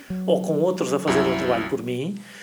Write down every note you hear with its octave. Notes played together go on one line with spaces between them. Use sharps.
F#3
C2 F#2 E4